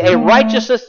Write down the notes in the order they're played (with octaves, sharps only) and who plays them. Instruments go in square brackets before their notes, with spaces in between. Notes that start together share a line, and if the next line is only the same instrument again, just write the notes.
[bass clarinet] A2
A#3
A3